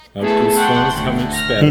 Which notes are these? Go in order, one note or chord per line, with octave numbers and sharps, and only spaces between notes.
A3 B3 E4 G#4 A4
F#5 G5 A5 C6 C#6
D2
F6 A#6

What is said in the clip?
É o que os fãs realmente esperam.